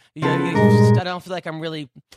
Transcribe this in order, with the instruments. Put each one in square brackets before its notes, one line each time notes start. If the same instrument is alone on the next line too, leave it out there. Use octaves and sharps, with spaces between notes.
[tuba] C#3 [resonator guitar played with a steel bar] F3 B3 A4
[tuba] G2 [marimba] A#2 G3 [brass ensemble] G#3 [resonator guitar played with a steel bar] A#4